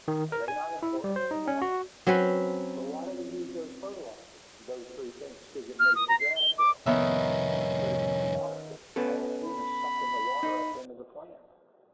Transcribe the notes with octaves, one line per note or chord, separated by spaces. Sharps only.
D#3
A#4
G#5
E4
G3
C5
D#4
C#4
F#4
F#3 C4 C#4 B4
F6
D#6
A#5
C7
G7
D6
C2 F2 D#3 B3 C#4 E5
B3 C#4 A4
B5
D#4